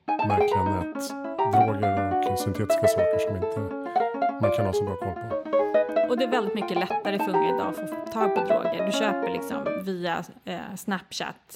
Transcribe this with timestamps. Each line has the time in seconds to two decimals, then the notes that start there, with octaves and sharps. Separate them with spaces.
0.08 D#4 G#5
0.19 A5
0.22 D#4
0.30 G#5
0.37 G#4 G5
0.51 B4 A#5
0.66 D#4
0.81 D#4
0.95 C#4
1.09 C#4
1.24 E4
1.38 G4 A#5
1.53 C#4 F#5
1.60 G5
1.68 C#4
1.82 D4 F5
1.97 D4
2.11 F#4
2.26 B4
2.40 D4
2.55 D4
2.69 E4 E5
2.83 A4 E5
2.98 A4 D#5
3.13 E4
3.27 E4
3.42 A4
3.56 C#4
3.71 C#4
3.85 F4
3.96 F#5
4.00 A#4 F5
4.14 C#4
4.22 F5
4.29 C#4
4.43 F4 D5
4.58 F4
4.73 G#4
4.87 B4
5.01 F4
5.16 F4
5.30 D#4 C#5
5.45 D#4
5.53 C#5
5.59 G#4
5.74 B4 D#5
5.89 D#4
5.96 E5
6.03 D#4
6.17 F4
6.32 A4
6.47 A4
6.61 F4 G5
6.76 F4 G5
6.90 A4 G#5
7.05 D#4 G5
7.19 D#4 A5
7.33 G4 A#5
7.49 B4
7.63 D#4
7.77 D#4
7.92 E4
8.06 E4
8.21 G4
8.36 B4 A5
8.49 E4 E5
8.64 E4 E5
8.79 C#4 D#5
8.93 C#4
9.08 F4
9.22 A#4
9.37 C#4
9.52 C#4
9.66 D#4 D5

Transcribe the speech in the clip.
märkliga nätdroger och syntetiska saker som inte man kan ha så bra koll på. Och det är väldigt mycket lättare för unga idag att få tag på droger. Du köper liksom via eh, Snapchat.